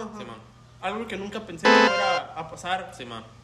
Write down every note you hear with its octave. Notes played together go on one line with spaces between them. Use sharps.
A3 B3 C4 G#4 A4 B4
C5 F5